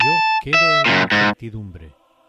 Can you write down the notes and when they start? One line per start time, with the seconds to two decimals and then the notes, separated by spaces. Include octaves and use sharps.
0.01 A5
0.54 E5
0.86 F#2 A#2
1.12 G#2